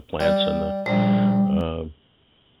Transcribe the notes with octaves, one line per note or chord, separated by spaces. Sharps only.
G3
A#1 G3